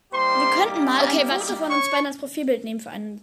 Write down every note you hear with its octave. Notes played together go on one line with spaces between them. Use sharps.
G3 A#3 D#4 G4 C5 C6
C#5 C#6